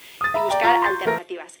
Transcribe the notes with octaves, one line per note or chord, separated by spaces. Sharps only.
D#6 A6
E5 A#5 B5
D5 G5 A#5
F4 F5 A#5 C#6
C6 G6 A6
E3 A3 A#4 A#6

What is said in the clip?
y buscar alternativas.